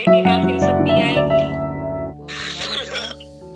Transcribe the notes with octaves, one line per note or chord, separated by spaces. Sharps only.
F#3 E5
F#2 F#5
F#3
F#1 D5
D3
E5
F#2
D2 D5
E5